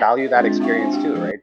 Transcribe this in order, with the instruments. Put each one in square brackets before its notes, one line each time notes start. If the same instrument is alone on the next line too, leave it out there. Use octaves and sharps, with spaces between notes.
[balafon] G#4 D#5 E5
G#3 C4 D4 F4
C4 E4 E5 F5 G5 C#6
D4 C5 G#5
F#4 G4 F5 G5
F3 G#3 G4 A4 C5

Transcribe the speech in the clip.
value that experience too, right?